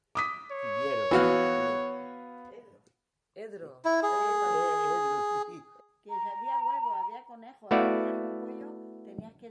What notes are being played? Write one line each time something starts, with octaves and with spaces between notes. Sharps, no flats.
D6 D#6 B6
C#5
E3 B3 F#4 F5 F6
E4
G#4
A#5
A3 B3 E4 F#4 D5 F5